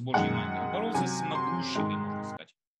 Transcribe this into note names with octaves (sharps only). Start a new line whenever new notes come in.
F#2 D#3 G#3 F#5
C3 F#3 G#5
C6
G#2 D#3 G#3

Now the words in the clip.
Божьим ангелом. Боролся с могущими, можно сказать.